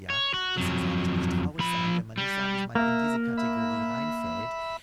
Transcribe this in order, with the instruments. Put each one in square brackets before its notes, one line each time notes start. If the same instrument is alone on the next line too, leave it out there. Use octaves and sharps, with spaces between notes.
[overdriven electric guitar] C#5
F#4
F2 F#3
F3 B5
G3
[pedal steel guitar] A#3 [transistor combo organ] E5 A#5
[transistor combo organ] E5 B5